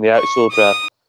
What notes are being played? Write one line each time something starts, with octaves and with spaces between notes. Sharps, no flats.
C#6
D#6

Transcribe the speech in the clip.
the actual draft,